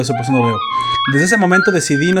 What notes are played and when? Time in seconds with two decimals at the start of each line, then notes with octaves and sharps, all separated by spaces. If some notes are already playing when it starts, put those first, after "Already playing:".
0.08 F5
0.16 G5
0.29 G#5
0.40 C6
0.53 D#6
0.62 C#6
0.70 C6
0.79 C#6
1.05 G#6
1.14 A#6
1.27 A#6
1.51 F6
1.63 G6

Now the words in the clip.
eso, por eso no leo. Desde ese momento decidí no